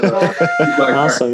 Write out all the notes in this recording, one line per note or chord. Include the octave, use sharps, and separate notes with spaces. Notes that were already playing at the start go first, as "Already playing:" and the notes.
G3
F5